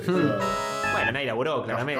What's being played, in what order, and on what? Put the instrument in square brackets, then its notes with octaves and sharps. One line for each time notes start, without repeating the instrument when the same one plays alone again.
[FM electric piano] G2 D3 [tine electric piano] C#5 E6 G#6
[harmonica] G#3 E5 [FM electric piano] B4 A#5
[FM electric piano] G1 [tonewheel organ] G#5 A5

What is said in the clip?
eso Bueno, nadie laburó, claramente.